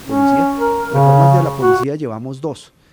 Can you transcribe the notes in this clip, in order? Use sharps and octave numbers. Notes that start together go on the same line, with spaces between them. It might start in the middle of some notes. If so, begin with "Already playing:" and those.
C#4
A#4
C#3
F#4